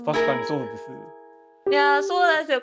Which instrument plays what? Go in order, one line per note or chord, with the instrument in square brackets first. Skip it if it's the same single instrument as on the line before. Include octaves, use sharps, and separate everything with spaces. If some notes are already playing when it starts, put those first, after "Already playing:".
[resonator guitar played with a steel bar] E4 G#4 A#4
[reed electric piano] G4